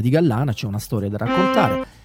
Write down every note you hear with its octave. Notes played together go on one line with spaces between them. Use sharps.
C4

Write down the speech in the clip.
di Gallana, c'è una storia da raccontare.